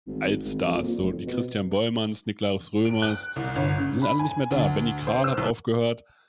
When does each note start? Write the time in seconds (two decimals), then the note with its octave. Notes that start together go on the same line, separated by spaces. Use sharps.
0.07 G#1
0.45 G#1
0.67 F2
0.81 A#2
0.99 F1
1.12 F2
1.27 B2
2.85 D7
3.02 F#6
3.36 C2
3.55 G1
3.78 C#3
4.02 B5
4.19 G#5
4.51 D2
5.07 C5
5.24 E6
5.37 B1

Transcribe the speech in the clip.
Altstars, so die Christian Bollmanns, Niklaus Römers, die sind alle nicht mehr da. Benny Kral hat aufgehört.